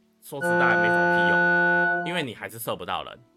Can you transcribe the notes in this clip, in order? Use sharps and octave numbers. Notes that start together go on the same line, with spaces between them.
F3 F#6